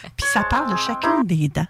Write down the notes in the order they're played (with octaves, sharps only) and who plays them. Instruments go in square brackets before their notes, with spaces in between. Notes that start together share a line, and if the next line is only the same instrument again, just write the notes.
[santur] C#5
G#3 C5 A5
C4
C4 G#4
G5
D#4 E4 G4 C5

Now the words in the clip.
puis ça parle de chacune des dents.